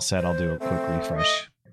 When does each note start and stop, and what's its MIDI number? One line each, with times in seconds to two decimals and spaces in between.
0.17 0.59 72
0.60 1.37 57
0.60 1.13 60
1.18 1.36 75